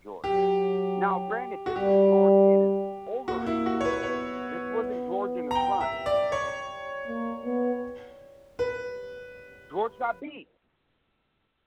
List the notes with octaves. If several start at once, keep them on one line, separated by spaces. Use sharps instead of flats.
F#3 G4
F#4
G3 G4
A#3 F#4
E4
F#4
C#5
B4
B3 C#5
A#5
G5
E5
D5
C#5
A#3
B3
B4